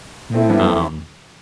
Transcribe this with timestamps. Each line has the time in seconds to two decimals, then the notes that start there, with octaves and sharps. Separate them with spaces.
0.34 A3 C4 E4 A4 C5 E5
0.50 G3 B3
0.66 A3 C4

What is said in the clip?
Hmm. um,